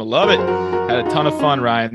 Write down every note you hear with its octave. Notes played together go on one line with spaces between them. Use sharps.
F#2 F3 F#4 A#4
C5
F#4 A#4
F#4 A#4
F4 G#4
D#4 F#4
D#4
C#4